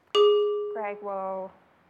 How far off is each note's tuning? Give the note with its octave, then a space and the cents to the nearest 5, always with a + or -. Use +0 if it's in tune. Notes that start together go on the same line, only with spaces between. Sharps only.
G#4 +0 D6 +0